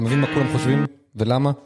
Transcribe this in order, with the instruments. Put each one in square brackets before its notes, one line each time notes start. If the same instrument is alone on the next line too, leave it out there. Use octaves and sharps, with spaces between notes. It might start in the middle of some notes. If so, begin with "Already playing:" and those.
Already playing: [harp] A#3
[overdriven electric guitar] D3 [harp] C4
[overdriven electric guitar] D#3
[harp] C4
C#4
A3